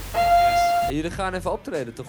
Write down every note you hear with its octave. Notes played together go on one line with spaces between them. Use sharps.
F5